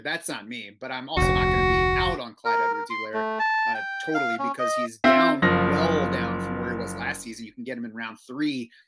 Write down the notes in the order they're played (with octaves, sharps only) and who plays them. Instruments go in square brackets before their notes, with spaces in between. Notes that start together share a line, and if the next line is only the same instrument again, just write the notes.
[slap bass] F1 D2 [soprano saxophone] F#4
[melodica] A#4
A#4
C6
A3
A5
G5
F5
C#4
D#5
[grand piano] C4 F4 C5 E5
F#1 F3 A#6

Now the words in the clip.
That's not me, but I'm also not going to be out on Clyde Edwards-Helaire uh, totally because he's down, well down from where he was last season. You can get him in round three